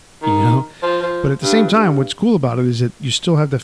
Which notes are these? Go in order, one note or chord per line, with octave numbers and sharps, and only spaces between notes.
D#3
F3
F3
G2
F2
G2